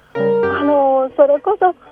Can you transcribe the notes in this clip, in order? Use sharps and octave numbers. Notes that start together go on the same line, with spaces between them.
C#3 G3 A#4
F#2 G4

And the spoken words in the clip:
あのそれこそ